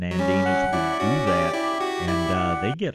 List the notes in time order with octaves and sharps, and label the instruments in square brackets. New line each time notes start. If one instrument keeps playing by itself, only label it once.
[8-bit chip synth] F#3
[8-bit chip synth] G3 [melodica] C#4
[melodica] F#5
[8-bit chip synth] E4 [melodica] D5
[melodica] C#4 [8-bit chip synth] F#4
[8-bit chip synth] G4 [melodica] D5
[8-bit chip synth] E4 [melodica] G4
[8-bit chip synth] F#4 [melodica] G4
[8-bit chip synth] E4 [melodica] D5
[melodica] F#5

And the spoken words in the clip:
nandinas would do that, and uh, they get